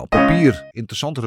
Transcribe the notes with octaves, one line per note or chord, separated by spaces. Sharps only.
C#2 C#3 G#3 C#4 D#5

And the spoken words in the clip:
op papier interessantere